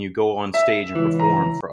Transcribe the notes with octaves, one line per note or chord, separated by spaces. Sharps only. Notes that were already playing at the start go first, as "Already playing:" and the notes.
E5
C#2 E3
A#5